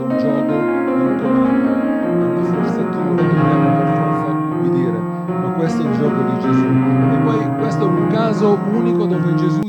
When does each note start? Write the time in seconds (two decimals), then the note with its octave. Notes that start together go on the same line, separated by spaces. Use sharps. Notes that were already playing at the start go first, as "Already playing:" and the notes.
Already playing: A#3 C4
0.10 D#4
0.30 D#4
0.49 F4
0.68 C#4
0.87 C4
1.06 G#3
1.21 A#3
1.25 C4
1.44 C#4
1.64 D#4
1.83 C#4
2.02 F3
2.22 F3
2.41 F#3
2.53 A#3
2.60 G#3
2.79 F#3
2.98 F3
3.18 D#3
3.37 C#3
3.62 C#3
3.87 D#3
4.13 D#3
4.51 F3
5.28 F#3
5.66 A#3
5.86 G#3
6.05 F#3
6.44 C3
6.63 C3
6.82 C#3
6.96 C#3
7.01 D#3
7.20 C#3
7.39 C#3
7.59 D#3
7.78 F3
7.97 G#3
8.35 F#3
8.73 F3
9.12 D#3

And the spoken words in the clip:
un gioco è un comando, è una forzatura, dobbiamo per forza ubbidire, ma questo è il gioco di Gesù. E poi questo è un caso unico dove Gesù